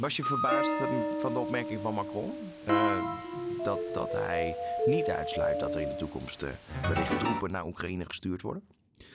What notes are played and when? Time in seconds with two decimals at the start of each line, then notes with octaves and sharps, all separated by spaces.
0.23 D#6
0.49 D#4 D5
2.69 E4 F5 C6 E6
3.24 F4
3.59 E5
3.74 A4
3.94 E5
4.09 B4
4.30 F5
4.55 F5
4.79 A4
5.05 F5
5.35 D5
5.54 D4
6.70 D#2 C3
6.83 F#2 D#5 C#6 F#6
6.96 E3 F#3 G4 E6 C#7 E7
7.10 A3 B3 D4 F#4 G4
7.25 A5 A#5 D6 E6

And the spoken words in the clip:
Was je verbaasd van de opmerking van Macron? dat, dat hij niet uitsluit dat er in de toekomst wellicht troepen naar Oekraïne gestuurd worden?